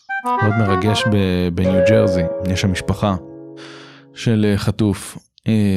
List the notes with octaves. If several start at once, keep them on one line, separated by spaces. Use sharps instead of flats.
G5
B3
G4
F5
F#4
A#3
C5
C#3 E3 A#3